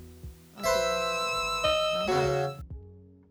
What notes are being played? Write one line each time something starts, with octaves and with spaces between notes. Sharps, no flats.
B4 C5 E5 E6
D#5
C#3 F#3 F#4